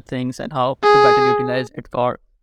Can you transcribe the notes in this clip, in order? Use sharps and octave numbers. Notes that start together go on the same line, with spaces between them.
G#4